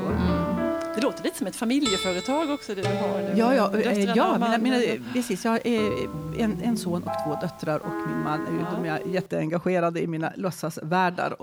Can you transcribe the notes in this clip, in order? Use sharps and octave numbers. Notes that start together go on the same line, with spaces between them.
E1
D4
E4
A4
G3 G#4
D#2 A2 D4 B4 C6 E6
C#2 D#3
F3 F#4
G#3 A3
G2
E5 G5 G#5 C6 E6
G#3 E4
G4